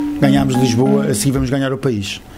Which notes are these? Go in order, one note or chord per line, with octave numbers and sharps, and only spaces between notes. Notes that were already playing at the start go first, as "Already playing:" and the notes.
Already playing: D4
G#3
B3
G#3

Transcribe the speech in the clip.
ganhámos Lisboa, assim vamos ganhar o país.